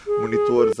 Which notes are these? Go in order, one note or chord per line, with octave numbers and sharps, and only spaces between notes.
G#4
G#4
A4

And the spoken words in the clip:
monitores